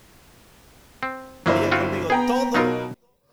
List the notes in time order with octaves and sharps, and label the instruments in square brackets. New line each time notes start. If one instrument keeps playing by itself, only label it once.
[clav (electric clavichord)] C4
[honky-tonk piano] G1 E4 C5 [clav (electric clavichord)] F#3 A#3
[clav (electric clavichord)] C4 F4 F#4
[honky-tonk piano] B3 G5 A#5 [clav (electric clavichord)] G#4
[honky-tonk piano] B2 A#4 [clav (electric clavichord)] F#3 D#4 F4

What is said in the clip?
Diga conmigo, todo